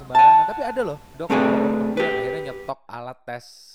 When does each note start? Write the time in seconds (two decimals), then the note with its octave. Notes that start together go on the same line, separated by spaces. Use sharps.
0.15 F#5 A5
1.30 A3 C4 D4 G#4 B4
1.97 G4 B4